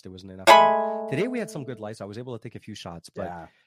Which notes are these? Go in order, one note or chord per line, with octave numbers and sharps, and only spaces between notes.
G#3 A3 G#5 B5